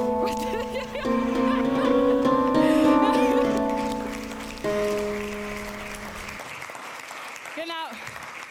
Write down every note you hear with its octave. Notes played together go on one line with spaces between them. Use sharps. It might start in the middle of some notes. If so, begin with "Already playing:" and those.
Already playing: A3 B3
A#3 C4
A#3 C4
C#4
C4
B3 C#4
C4 D4
C#4 D#4
C4 D4
B3 C#4
A3
G#3